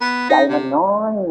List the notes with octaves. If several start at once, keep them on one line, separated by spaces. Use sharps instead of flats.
B3
D#4
C3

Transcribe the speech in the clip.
ใจมันน้อย